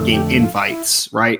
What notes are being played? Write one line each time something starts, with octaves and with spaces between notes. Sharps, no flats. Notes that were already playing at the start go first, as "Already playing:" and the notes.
Already playing: F2 D3 A3
G4
F4
E4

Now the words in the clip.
game invites, right?